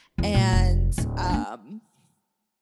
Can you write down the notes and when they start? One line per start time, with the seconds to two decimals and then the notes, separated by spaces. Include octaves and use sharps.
0.18 E2
0.34 A#2 A3
0.53 F1
0.98 D1
1.30 A#3 D4